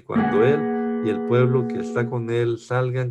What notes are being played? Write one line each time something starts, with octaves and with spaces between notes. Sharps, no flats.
A#3 B3 G#4 F#5